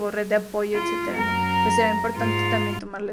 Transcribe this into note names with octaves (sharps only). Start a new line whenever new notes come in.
F4
F#2 A#4
G#2 F4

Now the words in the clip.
o red de apoyo, etcétera, pues será importante también tomarle